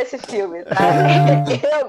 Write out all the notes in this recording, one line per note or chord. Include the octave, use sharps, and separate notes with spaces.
D3 F5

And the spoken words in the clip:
esse filme, tá? eu